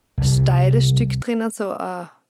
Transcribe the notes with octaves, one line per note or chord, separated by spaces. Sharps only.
C2 G3